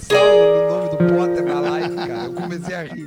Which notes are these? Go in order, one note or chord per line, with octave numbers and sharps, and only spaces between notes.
G#4 A#4 D5
F3